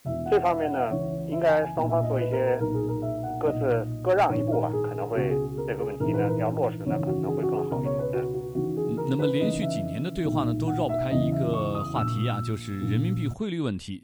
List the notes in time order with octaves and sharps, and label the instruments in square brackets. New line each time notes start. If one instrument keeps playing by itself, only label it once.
[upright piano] E1 E2 B2 E5
F#5
E5
F#5
E5
C#2 C#3 E3 C#5
E5
G#5
G#5
B1 A#2
E5
D#5
B4
A#4
A#4
B1 A#2 A#4
G#4
A#4
E5
F#5
B1 A#2 D#5
A#1 G#2 D#3 C#5
A#4
G#4
G#4
C#2 B2 F#4
G#4
A#4
G#4
A#1 G#2 E3 A#4
B4
A#4
G#1 F#2 C#3 E3 C#5
F#4
G#4
F#4
G#4
C#2 B2 A#4
C#5
B4
F#4
F#4
D#2 C#3 E3 F#4
G#4
A#4
B4
D#2 C#3 E3 D#5
E5
B1 A#2
F#5
E5
F#1 E2 C#3 E3 D#5
E5
C#6
D#6
A#1 A#2 E6
A#1 A#2